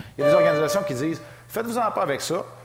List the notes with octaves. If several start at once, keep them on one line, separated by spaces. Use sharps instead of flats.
D5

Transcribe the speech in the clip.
Il y a des organisations qui disent, faites-vous-en pas avec ça.